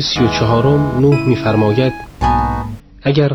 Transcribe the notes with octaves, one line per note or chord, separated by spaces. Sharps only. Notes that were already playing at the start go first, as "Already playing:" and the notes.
D#2 G#2 E3 G#3
C#3 E4 D#7
G#5
B1 G#2 A#3 B3 D#4 F#4 G#5 A5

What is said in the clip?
سی و چهارم نوح میفرماید اگر